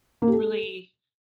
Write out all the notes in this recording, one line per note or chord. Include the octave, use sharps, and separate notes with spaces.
A#3
G4
A4